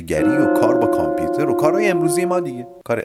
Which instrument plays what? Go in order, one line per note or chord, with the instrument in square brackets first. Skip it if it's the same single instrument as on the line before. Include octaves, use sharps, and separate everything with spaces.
[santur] F3 F#3 [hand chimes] C4 D#4 C5 [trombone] F4